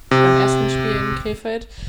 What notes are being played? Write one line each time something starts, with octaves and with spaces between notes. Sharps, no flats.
C3